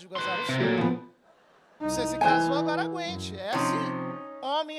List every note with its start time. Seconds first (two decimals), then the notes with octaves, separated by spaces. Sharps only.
0.16 B4 C6
0.49 C3
0.60 A#2 F#3 A3
0.78 F3 B3
1.81 C2 D#4
2.21 E3 B4 C5 G#5
3.05 F#2
3.53 C3 F3 C#4 D#4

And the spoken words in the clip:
digo, azar o seu. Você se casou, agora aguente, é assim. Homem